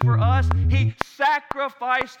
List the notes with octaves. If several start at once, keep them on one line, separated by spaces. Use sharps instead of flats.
B2
A2
F#2
E2
F#2
E2
F#2
A2